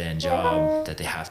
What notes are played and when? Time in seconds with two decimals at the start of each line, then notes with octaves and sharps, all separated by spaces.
0.23 C#4
0.30 C4
0.37 E4
0.44 B4
0.50 D#4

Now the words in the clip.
end job that they have